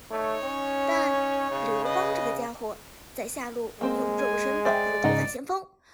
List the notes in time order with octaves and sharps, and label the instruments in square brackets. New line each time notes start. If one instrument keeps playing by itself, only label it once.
[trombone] A3 [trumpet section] D#4 C#5
[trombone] C#4
C#3
[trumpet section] B4 D#5
[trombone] G#3 [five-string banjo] A#3 C4 C5
[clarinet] G#5
[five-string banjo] C5 E5 G5 [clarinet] D5
[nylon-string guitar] G#2 C#3 D#4 [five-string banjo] D#5 F#5